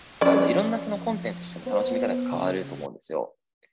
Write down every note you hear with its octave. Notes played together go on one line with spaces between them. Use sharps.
F3 C#4 D5
B3 C5
C#3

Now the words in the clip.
あのいろんなそのコンテンツとしての楽しみ方が変わると思うんですよ。